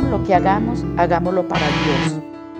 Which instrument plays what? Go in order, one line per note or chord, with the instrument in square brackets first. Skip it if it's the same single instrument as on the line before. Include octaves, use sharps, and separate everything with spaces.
[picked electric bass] C2 F2 B2
C2 F3 D4
[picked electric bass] B1 [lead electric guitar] E3 F#3
[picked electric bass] D#3